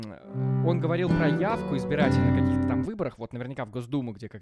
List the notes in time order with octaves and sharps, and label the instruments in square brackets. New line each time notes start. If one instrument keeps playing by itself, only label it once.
[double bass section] C3 G3
[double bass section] D#2 F#3 [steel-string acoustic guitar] E3 G3 D4
[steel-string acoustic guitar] B4
[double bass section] F#1 C3 [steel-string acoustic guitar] G3 C4 D4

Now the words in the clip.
он говорил про явку избирателей на каких-то там выборах, вот наверняка в Госдуму, где как